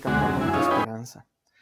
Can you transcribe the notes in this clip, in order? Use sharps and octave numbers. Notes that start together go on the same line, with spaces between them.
D2 G#3 F#4
F#2
E4 G#4
C#4 D#4 F4
D#4 G#4 B4 G5